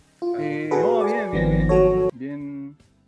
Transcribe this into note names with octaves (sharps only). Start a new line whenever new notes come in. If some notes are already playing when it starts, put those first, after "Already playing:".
F4
F#4 G#4 A4 B4
D5 G#5
G#1 D#3 F3 B3 C4 A#6
F#3 F#4 A4 C#5